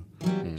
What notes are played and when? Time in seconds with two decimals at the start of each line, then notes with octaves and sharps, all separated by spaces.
0.21 E3
0.24 F#3
0.26 G3
0.29 B3